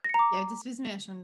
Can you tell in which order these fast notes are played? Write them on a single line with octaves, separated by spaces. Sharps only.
A#6 C#7 A#5 D6